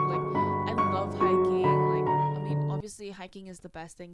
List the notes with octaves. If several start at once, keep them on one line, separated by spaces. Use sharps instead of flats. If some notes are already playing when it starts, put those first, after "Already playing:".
Already playing: D3 F#3 C#6
C#6
G2 B5
G2 C#6
F#3 C#6
D3 B5
D3 A#5
D3